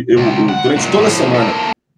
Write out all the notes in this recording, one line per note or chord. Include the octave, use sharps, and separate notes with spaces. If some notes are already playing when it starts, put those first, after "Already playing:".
C#2
F#5
C#2 A#2
A2 F3
A#3 A4